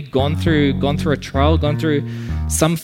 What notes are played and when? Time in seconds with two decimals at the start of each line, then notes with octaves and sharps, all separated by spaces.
0.19 F#2
0.46 F#1
1.35 E2
1.66 A#2
2.29 D#2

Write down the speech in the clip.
gone through, gone through a trial, gone through some,